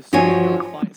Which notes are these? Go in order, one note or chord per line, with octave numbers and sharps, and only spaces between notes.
G2 F3 F#4 C#5 G#5